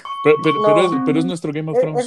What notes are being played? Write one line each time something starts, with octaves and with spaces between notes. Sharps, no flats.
C#6
C#6
C4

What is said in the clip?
Pero, pero, No. pero es, pero es nuestro Game of Es- Thrones.